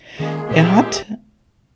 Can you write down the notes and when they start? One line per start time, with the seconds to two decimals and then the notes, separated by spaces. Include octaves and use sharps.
0.20 D#3 G#3 A#3 C#4 G#4
0.51 A#2 C4 G4 E5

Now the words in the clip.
Er hat